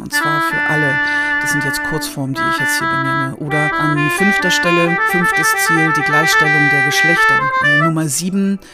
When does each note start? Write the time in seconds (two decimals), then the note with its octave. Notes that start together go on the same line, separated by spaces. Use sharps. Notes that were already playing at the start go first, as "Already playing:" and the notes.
0.13 D4
0.21 E4
0.51 D4
2.35 E4
2.58 D4
2.80 E4
3.03 E4
3.50 G4
3.72 E4
3.95 F4
4.19 G4
4.41 D4
4.64 F4
4.87 G4
4.98 A4
5.09 G4
5.22 A4
5.32 G4
5.43 A4
5.54 G4
5.66 A4
5.77 G4
5.88 A4
6.00 G4
6.10 A4
6.23 G4
6.33 A4
6.44 G4
6.94 G4
7.17 A4
7.40 C5
7.51 C5
7.63 D5
7.81 E5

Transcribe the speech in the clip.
Und zwar für alle. Das sind jetzt Kurzformen, die ich jetzt hier benenne. Oder an fünfter Stelle, fünftes Ziel, die Gleichstellung der Geschlechter. Äh, Nummer sieben,